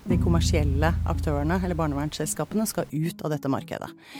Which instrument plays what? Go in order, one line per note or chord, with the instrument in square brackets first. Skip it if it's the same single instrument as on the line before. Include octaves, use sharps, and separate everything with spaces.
[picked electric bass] E1 A1 F#3 B3